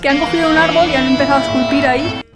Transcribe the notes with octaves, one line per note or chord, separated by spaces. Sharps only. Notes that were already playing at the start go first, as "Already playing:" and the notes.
Already playing: F3
A#3
E3
E3 C#4
D4
D3 E4
A#2
A#2
A2
G2
F2
A4
A2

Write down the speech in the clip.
Que han cogido un árbol y han empezado a esculpir ahí.